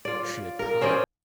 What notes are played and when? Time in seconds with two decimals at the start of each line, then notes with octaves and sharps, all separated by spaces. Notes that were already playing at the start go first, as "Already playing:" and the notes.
0.05 F4 D5
0.59 A#4
0.81 C#4 C5 D5 D#5